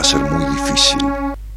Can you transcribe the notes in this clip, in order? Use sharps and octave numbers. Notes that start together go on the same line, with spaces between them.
C#4